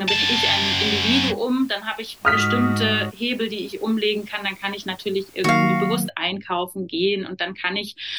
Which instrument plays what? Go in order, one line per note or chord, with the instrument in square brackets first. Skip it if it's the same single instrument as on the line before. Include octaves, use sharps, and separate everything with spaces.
[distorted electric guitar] F#2 A5
[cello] G#2 F#4 [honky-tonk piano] D#6 F6 B6
[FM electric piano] D#3 F#3 A#3 [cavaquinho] F#4 F5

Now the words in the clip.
Dann bin ich ein Individuum, dann habe ich bestimmte Hebel, die ich umlegen kann. Dann kann ich natürlich irgendwie bewusst einkaufen gehen und dann kann ich